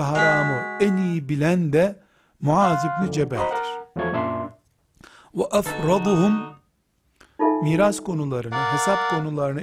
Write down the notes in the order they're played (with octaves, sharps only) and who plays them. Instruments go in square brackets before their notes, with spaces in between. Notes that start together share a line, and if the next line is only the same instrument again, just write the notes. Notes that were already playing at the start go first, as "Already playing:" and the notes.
[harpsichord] G#3 [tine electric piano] F#4 B6
[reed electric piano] F5 C6 F6 F#6
F2 D3
F#4 C5 D#5 A#5 B5
A#4 F#5
E2 F3 F#3 A3 C#6 G#6
F#2 A#2 D4 E5 C6
[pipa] B2 A4 [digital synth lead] D3 [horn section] D#4 F#4
[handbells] D#6
[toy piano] D#4 F4 A4 E5 G#5
[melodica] A#4 D5 F5 F#5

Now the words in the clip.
haramı en iyi bilen de Muaz ibn Cebel'dir. Ve afraduhum miras konularını, hesap konularını